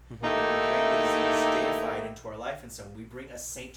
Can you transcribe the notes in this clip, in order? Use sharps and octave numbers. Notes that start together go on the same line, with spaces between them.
D#3 A3 A#3 D#4 E4 G4